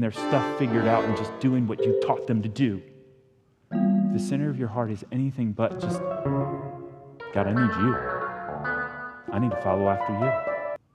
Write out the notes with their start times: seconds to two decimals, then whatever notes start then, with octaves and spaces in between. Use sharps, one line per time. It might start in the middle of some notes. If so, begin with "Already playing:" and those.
0.16 D4 F4 G4 A4 C5 D5
0.65 A1 F#2 A3
1.78 G4 A4 B4 C5
3.71 E3 G3 A#3 B3 F4
5.70 F#3
5.83 F3
5.94 C#5
6.11 E5
6.25 C#3
6.41 F4
7.20 A#4
7.36 A#1
7.56 A3
7.78 A3
7.94 B1
8.09 F#3
8.21 F4
8.49 D2
8.64 B3
9.28 F4
9.51 D5
9.69 D5
9.86 F5
10.01 B5
10.22 E5
10.47 D5